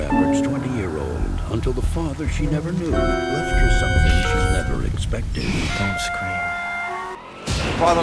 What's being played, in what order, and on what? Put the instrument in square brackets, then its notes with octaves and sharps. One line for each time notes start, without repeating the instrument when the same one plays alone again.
[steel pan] A#3 C#4 A5
[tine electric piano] D#3 E3
[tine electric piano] C4 F4 F#4 [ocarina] C5 [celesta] E5 E6 [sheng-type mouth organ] F#5 G6
[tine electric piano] A#4 [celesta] E6 F6
[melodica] F5
F#4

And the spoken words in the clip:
average 20 year old until the father she never knew left her something she never expected. Don't scream. Father